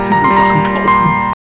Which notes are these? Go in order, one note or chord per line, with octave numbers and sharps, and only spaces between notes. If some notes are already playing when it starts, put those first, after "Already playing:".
Already playing: A#2 G3 A#5
A#2 A#5
C6
G3
A#5
A#2
A#2
A#2 C6
A#2